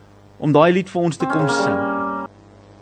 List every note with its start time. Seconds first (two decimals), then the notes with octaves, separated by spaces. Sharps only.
1.20 C4
1.30 C#4
1.39 C#3
1.48 A#3
1.58 G3